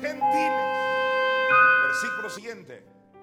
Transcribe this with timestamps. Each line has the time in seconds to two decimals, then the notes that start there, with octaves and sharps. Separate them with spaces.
0.21 C5 G#5
1.49 D#6 F#6 D#7